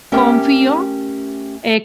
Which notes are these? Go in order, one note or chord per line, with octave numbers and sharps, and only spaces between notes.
A3 C#4 G4 A#4 E5 G5